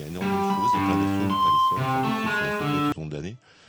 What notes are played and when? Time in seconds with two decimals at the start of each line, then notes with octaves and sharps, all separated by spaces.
0.22 G3
0.50 B5
0.74 G2
1.30 C6
1.77 C3
2.04 A3
2.27 G#3
2.60 D3